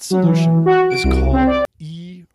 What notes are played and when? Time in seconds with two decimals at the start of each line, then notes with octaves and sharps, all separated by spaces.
0.11 F#3
0.23 E3
0.66 F#4
0.90 D7
1.04 C2
1.33 C4
1.47 D5